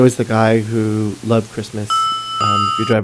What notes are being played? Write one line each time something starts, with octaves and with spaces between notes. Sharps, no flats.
E6
D#6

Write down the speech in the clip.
was the guy who loved Christmas. Um, if you drive